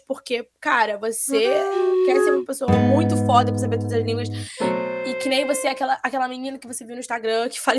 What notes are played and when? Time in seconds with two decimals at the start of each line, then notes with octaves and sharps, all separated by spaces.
1.28 C#4
1.43 G4
1.72 F#4
2.12 G#4
2.68 G#2 B3
4.60 B2 F#3 A3 C5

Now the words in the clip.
porque, cara, você quer ser uma pessoa muito foda para saber todas as línguas. E que nem você é aquela, aquela menina que você viu no Instagram que fala